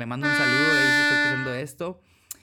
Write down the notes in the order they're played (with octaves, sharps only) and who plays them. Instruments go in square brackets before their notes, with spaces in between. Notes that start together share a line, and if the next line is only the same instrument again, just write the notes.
[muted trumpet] D4